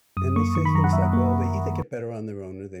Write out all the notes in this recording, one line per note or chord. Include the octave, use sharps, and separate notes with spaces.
F#2 D#6
A#3 C#6
D#3 C#6
B5
F#2 A#5
F#5
F#2 E5
F#5
A#3